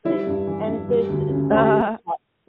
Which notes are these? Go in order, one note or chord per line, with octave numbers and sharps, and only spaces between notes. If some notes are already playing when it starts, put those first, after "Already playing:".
G3 E4
G2
E3
G2
G3
D2
C#3
D2
G4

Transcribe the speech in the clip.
things. And there's uh,